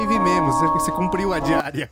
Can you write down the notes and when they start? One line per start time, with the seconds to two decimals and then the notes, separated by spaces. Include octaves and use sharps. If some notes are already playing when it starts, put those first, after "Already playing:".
Already playing: C#4 C#5
0.14 A#3 D#4
1.39 A#3 C#4 E4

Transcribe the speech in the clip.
rave mesmo. Você, você cumpriu a diária.